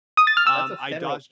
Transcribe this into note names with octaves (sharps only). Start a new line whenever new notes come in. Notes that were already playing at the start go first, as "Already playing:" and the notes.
D#6
A6
F6
E6